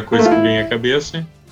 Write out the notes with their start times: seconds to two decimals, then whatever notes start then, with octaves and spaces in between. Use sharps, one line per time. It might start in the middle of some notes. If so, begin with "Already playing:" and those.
0.13 A#3
0.19 A3
0.25 F4
0.31 E4